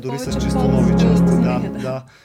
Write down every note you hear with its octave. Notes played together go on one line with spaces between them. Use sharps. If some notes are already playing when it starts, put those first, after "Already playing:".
G1 C2 E3 F3 G#3 C#4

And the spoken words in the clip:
дори с чисто нови части. Да, да, да.